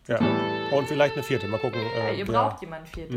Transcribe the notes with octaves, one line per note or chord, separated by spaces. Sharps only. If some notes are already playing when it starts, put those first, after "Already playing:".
A2 E3 G3 A4
C5
A#4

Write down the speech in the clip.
Zu ja. dritt. Und vielleicht eine vierte. Mal gucken. Äh, ihr braucht jemanden viertes.